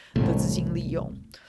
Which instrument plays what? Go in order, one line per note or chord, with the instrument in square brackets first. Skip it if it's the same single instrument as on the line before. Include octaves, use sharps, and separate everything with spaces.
[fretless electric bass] E1 C2 A2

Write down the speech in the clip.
的资金利用，